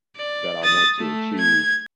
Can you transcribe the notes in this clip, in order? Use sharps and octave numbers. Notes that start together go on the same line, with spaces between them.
D5
D#6 A6
A3
G#6